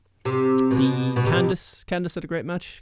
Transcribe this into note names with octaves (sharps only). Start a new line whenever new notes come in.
C3
B2
B2
C3